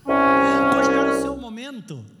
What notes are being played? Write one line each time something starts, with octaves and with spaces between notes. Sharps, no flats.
C2 C#4